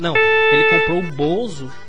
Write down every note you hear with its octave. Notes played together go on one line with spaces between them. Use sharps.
A4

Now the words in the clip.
Não, ele comprou o Bozo